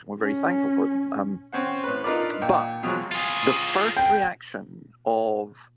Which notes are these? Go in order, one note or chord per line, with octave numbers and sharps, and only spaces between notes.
C#4
C4 C#4 C5 F#5
A2 B4
D4 D#4 F4 A#4 B4 D5
A#2 G5
B2 F3 F#3 G#3
F4 G#4
G5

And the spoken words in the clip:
and We're very thankful for them. Um, but the first reaction of